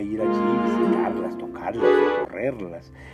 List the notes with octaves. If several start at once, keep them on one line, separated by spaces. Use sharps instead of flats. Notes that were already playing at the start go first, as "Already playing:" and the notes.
G#3 A#3 F4
D4 F#4 G#4 A4 B4